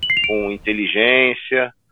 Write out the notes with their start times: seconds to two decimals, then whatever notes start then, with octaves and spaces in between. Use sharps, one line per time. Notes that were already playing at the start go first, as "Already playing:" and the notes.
0.03 F#7
0.10 C7
0.17 F7
0.24 D7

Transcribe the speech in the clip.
com inteligência,